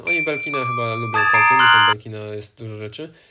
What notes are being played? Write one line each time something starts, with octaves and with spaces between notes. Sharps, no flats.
D7
D6
A5 D#6 G#6 A6 E7
A#5 C7 D7
C6 F6 F#6 G#6 F#7